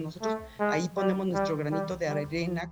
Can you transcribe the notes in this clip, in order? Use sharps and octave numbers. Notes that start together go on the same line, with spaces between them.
A3
G#3
G3
G3
G3
G3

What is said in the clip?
nosotros ahí ponemos nuestro granito de arena